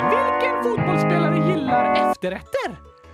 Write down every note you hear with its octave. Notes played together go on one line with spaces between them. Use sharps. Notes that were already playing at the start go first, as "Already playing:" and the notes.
Already playing: B3 D4 F4 A#4 C#5
D#3 G#3 C4 E4 G#4
G#3 B3 D4 F#4